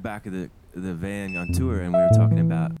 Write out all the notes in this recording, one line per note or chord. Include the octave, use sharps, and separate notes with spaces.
E7
F2
E5
A2
E3